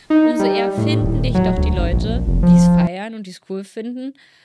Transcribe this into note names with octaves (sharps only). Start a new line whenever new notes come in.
D#4
G3
A2
D#1
F#3
D2
G#1
A#1
F1
F3